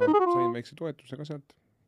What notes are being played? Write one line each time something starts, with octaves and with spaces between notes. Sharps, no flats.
B4
D#4
G#4
F#4
F4